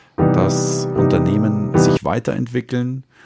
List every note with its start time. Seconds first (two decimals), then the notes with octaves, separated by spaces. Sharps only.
0.18 C3 E3 G3 B3 D#4
0.96 C3 E3 G3 B3 D#4
1.74 C3 E3 G3 B3 D#4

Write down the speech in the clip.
dass Unternehmen sich weiterentwickeln